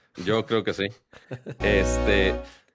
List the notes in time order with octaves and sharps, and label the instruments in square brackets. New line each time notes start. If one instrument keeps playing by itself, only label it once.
[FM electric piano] A#1 [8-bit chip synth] B3 D#4 F#4 [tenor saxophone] C#4